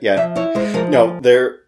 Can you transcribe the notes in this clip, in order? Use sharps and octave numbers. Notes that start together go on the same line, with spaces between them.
F3 E5
E4 C#5
G#3 C5
F3 A#4
F3 G#4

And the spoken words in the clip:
Yeah, no, there.